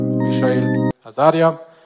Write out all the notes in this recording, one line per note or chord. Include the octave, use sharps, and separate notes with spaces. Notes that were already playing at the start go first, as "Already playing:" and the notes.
Already playing: B2 G3 C4 D#4
A#5
A5
A#5